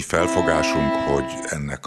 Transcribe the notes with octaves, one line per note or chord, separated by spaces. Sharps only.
C4 E4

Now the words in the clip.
felfogásunk, hogy ennek